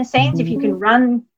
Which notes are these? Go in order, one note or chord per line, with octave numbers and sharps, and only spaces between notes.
C3
E3
C#4